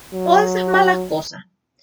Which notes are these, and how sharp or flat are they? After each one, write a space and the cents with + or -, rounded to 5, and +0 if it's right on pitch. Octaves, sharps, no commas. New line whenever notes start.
F#3 -10